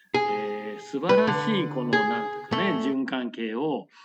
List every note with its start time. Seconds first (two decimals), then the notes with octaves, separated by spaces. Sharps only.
0.14 G#4
1.09 B4
1.27 D3
1.93 G#4
2.52 A3